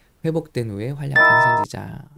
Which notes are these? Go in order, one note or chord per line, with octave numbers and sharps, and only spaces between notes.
D#3 E4 A6